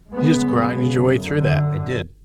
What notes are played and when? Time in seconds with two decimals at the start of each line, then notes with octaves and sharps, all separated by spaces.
0.12 F#2 C#3 G#3 B3
0.69 C#3
1.24 D3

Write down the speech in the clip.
You just grinded your way through that. I did.